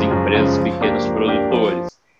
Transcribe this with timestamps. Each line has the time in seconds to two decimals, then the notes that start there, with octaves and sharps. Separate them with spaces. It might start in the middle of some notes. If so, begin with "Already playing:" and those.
Already playing: F#2 C#3 F3 G#3
0.11 F#2
0.34 C#3 F3 G#3
0.58 F3
0.81 A#3 D4 G4 A#4
1.04 F3
1.28 A#3 D4 G4 A#4
1.51 F3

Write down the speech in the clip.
empresas, pequenos produtores.